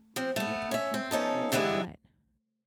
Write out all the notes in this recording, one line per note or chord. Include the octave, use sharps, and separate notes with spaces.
F3 C4
A3 B3
C#4 E5
C4
F3 C#4 D#4 A4
G2 D3 E3 G#3 B3 E4